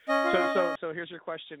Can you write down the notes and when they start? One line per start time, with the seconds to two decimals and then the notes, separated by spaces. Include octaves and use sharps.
0.08 C#4 D#5
0.24 F4
0.39 C#4
0.55 C#4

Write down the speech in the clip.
So so so here's your question.